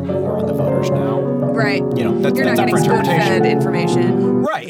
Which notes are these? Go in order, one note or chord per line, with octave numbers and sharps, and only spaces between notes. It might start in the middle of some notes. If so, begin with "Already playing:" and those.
Already playing: C#3 C#5
F#3 D5
A3 D#5
C#3 D5
C#3 D5
C5
F#3 C#5
C#3 C#5
F#3
C#5
B3
C#3 D5
C#3
F#3
A#2
G3
B3
A#2 D#5
A#2 F#5
G3 G#5
C#3 A5
F3 G#5
A3
C#3 F#5
C#3
F3
B2
G3
B3